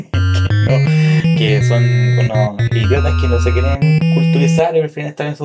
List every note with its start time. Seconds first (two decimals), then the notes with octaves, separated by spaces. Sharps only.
0.14 F#2
0.50 G#2
0.69 C#3
0.87 D#3
1.24 E3
1.36 D#3
1.49 C#3
1.61 B2
2.35 B2
2.59 A#2
2.71 A#2
2.84 F#2
2.97 E2
3.82 D#3
4.01 E3